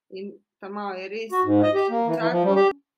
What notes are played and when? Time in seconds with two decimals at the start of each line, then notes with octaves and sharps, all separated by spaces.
1.32 F#4
1.44 G#2
1.63 D#5
1.74 G4
1.90 A#3
2.07 E3
2.19 E3
2.31 F3
2.44 G3
2.55 G4